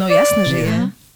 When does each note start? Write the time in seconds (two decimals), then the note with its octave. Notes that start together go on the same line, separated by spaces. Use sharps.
0.10 D5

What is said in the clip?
No jasné, že Nie.